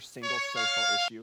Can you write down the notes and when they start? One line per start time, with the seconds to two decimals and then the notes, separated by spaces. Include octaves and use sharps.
0.23 C#5
0.56 F5